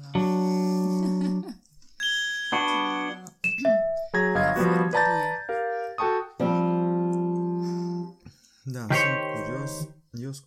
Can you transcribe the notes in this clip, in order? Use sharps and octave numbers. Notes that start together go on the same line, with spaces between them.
F#3 D4
G#6 G7
B3 D4 F#4
E7
E5
F#3 G#4 A#5 G#6 A#6
G1 D#5 F5 G#6
F3 G3 B3 F#4
B4 D5 A5 A#5 G6 A6
G4 A#4 F5
F#4 A4 G5 A5 C#6 D#6
F3 G3 C4
D#3 G4 C5 C#5